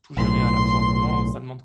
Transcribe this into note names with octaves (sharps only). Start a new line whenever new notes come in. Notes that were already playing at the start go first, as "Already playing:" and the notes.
B1 A2 C6